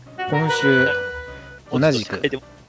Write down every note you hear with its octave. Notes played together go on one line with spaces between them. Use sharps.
F#4
A#4
B4
B4